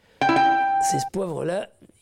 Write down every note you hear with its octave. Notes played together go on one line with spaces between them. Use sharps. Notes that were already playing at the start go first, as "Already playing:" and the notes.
G5
E4
G5